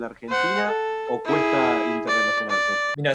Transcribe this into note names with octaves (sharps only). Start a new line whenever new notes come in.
C5 F#5
A4
E4 G#4
D5
D5